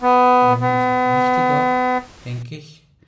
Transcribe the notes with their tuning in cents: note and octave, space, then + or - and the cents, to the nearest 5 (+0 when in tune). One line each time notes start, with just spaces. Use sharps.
B3 +15
B3 +35